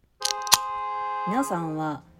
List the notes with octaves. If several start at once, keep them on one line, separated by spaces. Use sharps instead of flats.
G#4 C5